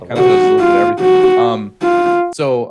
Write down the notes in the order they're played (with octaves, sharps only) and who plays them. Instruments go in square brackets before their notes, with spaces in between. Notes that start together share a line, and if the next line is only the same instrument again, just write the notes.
[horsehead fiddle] F#4
F4
F#4
F4